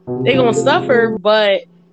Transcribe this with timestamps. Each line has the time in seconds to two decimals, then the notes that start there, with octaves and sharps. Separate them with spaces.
0.07 B2
0.16 C3
0.33 F3
0.70 G#3
0.88 A3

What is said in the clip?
They're gonna suffer, but